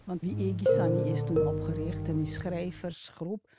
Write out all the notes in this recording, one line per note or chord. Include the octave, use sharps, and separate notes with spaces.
G#2
A#2 D3 A#4 C5
G1 D#3 A#4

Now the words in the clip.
Want die Egisani is toen opgericht en die schrijversgroep.